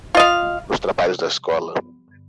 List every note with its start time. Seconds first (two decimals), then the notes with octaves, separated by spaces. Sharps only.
0.15 F4
0.17 D#5
0.20 F5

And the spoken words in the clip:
nos trabalhos da escola.